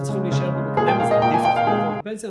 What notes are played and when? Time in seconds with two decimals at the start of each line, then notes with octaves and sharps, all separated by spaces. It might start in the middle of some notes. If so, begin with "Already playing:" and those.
Already playing: C#3
0.09 G#3
0.32 C#3
0.55 G#3
0.77 A#2 G#4
0.88 G5
1.00 A#2 F5
1.11 D#5
1.22 A#2 G5
1.34 G#5
1.45 A#2 G5
1.56 F5
1.67 G#3 G#4